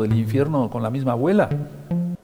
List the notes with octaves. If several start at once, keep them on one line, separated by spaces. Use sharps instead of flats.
A2
D3
F3